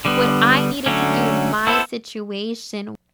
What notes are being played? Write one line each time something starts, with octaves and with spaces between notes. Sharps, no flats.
D3 G3 B3
D3 F#3 A3 C#4
B3 E4 A4 C5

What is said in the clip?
what I needed to do in my situation